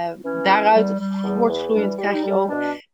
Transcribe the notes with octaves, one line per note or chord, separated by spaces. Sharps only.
E3 C#4
E2
G3
G3
E2
E3
G3 D4
G3
E4
D#4
G3
B2 D4